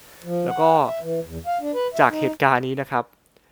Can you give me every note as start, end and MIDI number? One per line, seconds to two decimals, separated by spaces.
0.24 0.47 53
0.49 0.77 78
0.86 0.99 76
1.01 1.20 52
1.24 1.38 40
1.47 1.58 77
1.61 1.72 62
1.74 1.87 71
1.94 2.04 76
2.09 2.31 63